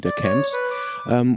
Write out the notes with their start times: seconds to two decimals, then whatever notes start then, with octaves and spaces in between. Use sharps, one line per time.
0.04 D5
0.23 C#5
0.53 B4
0.71 D6